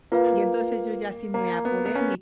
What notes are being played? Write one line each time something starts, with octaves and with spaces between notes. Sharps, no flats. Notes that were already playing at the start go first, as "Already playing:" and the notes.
A#3 F4 B4 F5
A#3
B3
B3
C#4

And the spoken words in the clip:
y entonces yo ya sí me apuré, mi